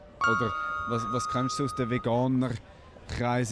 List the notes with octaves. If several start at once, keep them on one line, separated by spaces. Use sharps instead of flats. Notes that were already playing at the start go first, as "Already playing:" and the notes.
C#6 D#6 F6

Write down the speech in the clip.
Oder was, was kennst du aus dem Veganerkreis?